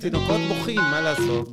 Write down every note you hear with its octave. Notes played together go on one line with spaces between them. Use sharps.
F#1 F#4 G4
E3 C#4 A5
C#5 G#5 C6 F#6
C#2 G2 F4